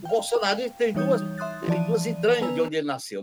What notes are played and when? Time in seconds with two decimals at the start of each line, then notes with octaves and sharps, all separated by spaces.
0.05 F5 G5
0.95 E3 G3 D#4 C#5 D#6 G6
1.38 E5 C6 D#6 F#6 A6
1.68 E3 F3 D5 A5 D#7
2.41 B3 B4 G#5 A#5 E6 F7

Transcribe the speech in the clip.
O bolsonarismo tem duas, tem duas entranhas de onde ele nasceu.